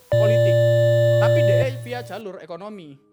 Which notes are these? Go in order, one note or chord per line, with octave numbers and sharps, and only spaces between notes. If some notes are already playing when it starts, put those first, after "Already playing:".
A#2 D5